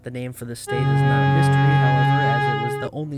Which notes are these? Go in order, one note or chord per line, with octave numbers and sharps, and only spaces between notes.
F#2 C#3 G#4